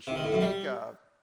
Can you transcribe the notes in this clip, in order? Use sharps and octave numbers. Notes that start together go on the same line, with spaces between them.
C3
D#3
A2
F#2
G3